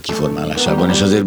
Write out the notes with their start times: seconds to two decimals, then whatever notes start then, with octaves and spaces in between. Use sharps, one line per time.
0.09 A3 A4
0.55 D#3 G#3 B3
0.66 G3 G4
0.78 G3 G4
0.89 G3 G4